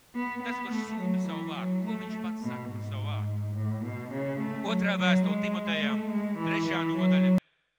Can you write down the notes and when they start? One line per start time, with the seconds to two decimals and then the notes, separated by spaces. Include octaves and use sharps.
0.16 B3
0.44 B3
0.72 A3
1.01 F#3
1.29 E3
1.57 F#3
1.85 A3
2.42 B2
2.70 G#2
3.56 A2
3.85 B2
4.12 C#3
4.41 A3
4.69 F#3
4.97 F#3
5.25 G#3
5.83 A3
6.11 G#3
6.39 E3
6.67 E3
6.96 F#3